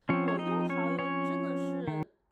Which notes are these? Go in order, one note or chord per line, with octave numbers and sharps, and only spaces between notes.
F3 C4 C#4 C#5
C#5
D#4 D#5
C#4 C#5
C#4 C#5
D#3